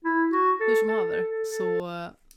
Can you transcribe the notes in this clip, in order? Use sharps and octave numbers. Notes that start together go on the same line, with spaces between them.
E4
F#4
A4
A4
A4
A4
A4